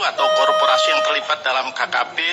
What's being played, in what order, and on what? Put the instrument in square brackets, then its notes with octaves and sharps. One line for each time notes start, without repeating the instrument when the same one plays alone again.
[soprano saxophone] D#5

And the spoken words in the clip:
atau korporasi yang terlibat dalam KKP